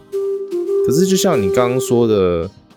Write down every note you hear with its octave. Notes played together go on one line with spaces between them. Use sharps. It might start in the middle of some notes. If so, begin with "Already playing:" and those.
G4
F4
G4
G4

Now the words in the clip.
可是就像你刚刚说的，